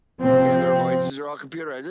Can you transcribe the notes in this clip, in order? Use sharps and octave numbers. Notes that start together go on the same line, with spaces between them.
C3 F3 C4